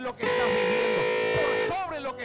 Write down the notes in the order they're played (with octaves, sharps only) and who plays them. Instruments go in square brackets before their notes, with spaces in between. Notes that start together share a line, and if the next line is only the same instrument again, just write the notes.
[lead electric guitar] A4 B4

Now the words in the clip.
lo que estás viviendo, por sobre lo que